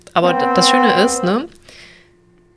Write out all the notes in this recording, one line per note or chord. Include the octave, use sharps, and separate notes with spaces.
B3 C4